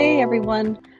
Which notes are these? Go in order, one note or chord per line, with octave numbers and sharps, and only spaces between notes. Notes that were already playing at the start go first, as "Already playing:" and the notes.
Already playing: B2 E5